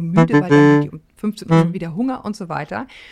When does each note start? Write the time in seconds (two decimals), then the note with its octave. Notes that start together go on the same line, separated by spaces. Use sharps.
0.17 E3
0.33 D3
0.50 D3
1.51 E3